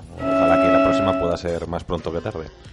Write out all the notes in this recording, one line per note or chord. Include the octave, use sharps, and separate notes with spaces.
C#4 E5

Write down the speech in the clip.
ojalá que la próxima pueda ser más pronto que tarde.